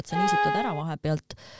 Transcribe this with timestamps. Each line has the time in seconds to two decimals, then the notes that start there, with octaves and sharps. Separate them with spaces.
0.14 G#4